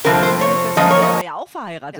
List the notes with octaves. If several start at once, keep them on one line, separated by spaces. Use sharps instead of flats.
F2 C3 F3 C4 A#4
C5
C#5
F#2 F3 A#3 D#5
C#5
D#5